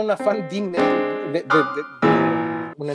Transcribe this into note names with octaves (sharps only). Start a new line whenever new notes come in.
C4
G#3 C4 D4
C6 D6 D#6 F6 F#6
G#1 A#2 E3 E6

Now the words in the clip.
una fan Disney de, de, de, una